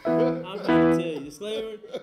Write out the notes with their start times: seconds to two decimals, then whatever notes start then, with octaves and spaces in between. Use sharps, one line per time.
0.05 E3 B3 E4 B4 E5
0.68 E3 B3 E4 B4 E5